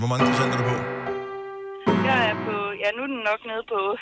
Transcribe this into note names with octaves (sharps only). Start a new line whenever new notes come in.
B1 C3 B3 D6 D#7 F#7
G4
G#2 B2 E3 F#3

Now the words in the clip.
Hvor mange procent er du på? Jeg er på, ja, nu er den nok nede på